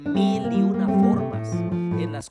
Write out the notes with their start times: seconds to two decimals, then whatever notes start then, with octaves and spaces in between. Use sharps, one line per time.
0.06 D4
0.14 G3 A3 C4
0.34 C3
0.44 A#3
0.54 G3
0.73 G3 A#3
0.88 A3 C4
0.93 G3
1.03 A#3
1.13 C3
1.18 A3
1.33 A2
1.52 F3
1.72 F3
1.91 A2